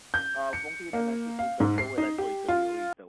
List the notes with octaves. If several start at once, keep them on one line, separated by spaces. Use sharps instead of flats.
G6
C#7
A#3
F5
G#2
C7
D#4
G4
F4